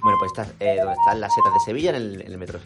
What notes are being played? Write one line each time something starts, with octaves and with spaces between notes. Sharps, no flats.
C6
E5
E5
G5
A#5
A#5
C6
A#5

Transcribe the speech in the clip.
Bueno, pues está eh, donde están las setas de Sevilla, en el, en el metro,